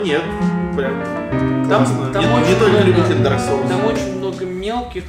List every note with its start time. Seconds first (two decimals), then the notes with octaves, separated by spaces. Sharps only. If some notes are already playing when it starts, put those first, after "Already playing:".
0.09 E3
0.24 G#3
0.39 F3
0.85 A#3
1.01 D4
1.16 E4
1.32 C3 D#4
1.77 B2
2.23 B2 D4
2.36 A#3
2.47 A3
2.59 G#3
2.65 F#3
2.69 A2 F3
2.93 F#3
3.16 A#2 F#3
3.31 B3
3.47 C#4
3.62 C3 C#4
3.78 D4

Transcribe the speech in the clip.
нет, прям Там- классно. там не, очень не только много- любителям Dark Souls. Там очень много мелких,